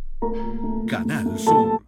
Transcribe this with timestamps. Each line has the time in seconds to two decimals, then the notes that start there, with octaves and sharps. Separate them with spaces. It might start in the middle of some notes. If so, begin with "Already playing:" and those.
0.22 A3 A#4 A#5
0.43 A#2
0.64 A3
0.84 A#2
1.05 A3
1.26 A3
1.47 A#2 A4 A5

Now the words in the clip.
Canal Sur.